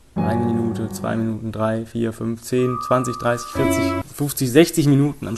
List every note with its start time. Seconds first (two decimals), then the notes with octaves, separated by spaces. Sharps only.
0.16 G1 G2 F#3 G#5
2.58 D6 D#6
3.55 F#2 C#4 E4 F4 C#5 E6